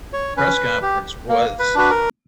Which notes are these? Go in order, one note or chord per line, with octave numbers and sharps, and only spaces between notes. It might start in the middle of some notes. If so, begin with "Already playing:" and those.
C#5
C#4 B4
G4
A#3
B4
D4 F#4 B4
A#4